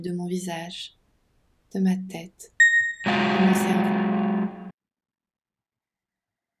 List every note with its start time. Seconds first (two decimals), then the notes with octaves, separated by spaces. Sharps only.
2.60 A#6
3.06 F#3 G#3 F4 F#4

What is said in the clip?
de mon visage, de ma tête, de mon cerveau.